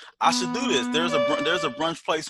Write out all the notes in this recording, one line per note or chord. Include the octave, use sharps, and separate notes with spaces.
B3
D5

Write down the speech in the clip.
I should do this. There's a there's a brunch place.